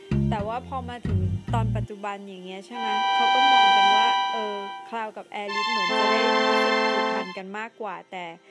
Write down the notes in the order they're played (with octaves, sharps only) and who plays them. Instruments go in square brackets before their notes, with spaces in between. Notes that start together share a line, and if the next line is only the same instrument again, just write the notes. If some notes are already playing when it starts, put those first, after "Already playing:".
[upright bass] C#2
F2
G#1 F#2
A#1 G3
[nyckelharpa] G5 B5
[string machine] A5 C6
[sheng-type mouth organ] A3 C4